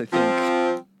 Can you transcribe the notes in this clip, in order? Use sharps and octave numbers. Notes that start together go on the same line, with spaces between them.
F3 C4